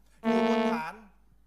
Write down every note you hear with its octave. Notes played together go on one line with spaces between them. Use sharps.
A3 A#3